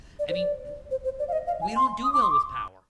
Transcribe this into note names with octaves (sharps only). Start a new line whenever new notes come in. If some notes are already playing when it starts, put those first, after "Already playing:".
D5
C5
D5
C5
C5
D5
F5
D#5
F5
G#5
C6
D#6
D6
C6
D6